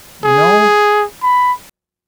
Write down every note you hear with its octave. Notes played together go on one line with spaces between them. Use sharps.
G#4
B5